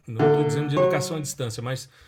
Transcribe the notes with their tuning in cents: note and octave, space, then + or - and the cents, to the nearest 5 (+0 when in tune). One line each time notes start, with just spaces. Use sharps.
D3 +0 A#3 -45 E4 +0
F#3 +0 C#5 -35